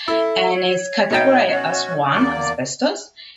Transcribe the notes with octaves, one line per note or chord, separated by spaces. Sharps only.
E4 A4 E5
C#5
B2 D#4 G5
C#4 F#4
E2 A#3 D5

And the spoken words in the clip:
and it's categorized as one, asbestos,